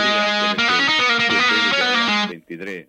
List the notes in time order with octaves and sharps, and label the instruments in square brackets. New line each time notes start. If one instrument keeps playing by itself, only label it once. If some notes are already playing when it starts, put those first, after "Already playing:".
Already playing: [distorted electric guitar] G#3
A#3
B3
C#4
D#4
B3
A#3
A#3
A#3
B3
A#3
C#4
B3
A#3
G#3